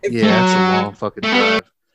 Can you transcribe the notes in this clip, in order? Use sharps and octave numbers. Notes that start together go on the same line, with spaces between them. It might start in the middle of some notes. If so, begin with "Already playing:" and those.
A3
F#3
A3
B3
A3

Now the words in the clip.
Yeah, that's a long fucking drive.